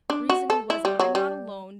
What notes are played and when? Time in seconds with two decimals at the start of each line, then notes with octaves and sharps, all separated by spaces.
0.10 D4
0.30 F#4
0.50 A4
0.70 E4
0.85 G3
1.00 F#3
1.15 G3